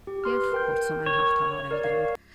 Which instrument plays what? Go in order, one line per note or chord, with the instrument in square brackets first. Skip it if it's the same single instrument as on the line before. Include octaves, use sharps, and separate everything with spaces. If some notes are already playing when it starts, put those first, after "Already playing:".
[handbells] G4
B4 C6 F6
A#4 G5 G6
[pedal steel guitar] C#5
[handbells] A#4 D5
F5